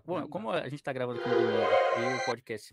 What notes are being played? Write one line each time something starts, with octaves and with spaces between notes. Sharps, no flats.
F4 G4 G#4 A#4 B4 C6
C5 C#5 D#5 F5 F#5 C6
G5 B6 C7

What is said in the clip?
Bom, como a gente está gravando aqui no domingo e o podcast